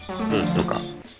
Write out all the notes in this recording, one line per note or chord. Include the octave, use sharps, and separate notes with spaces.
F#3
A3
D3
F3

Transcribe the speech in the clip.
うんうんとか、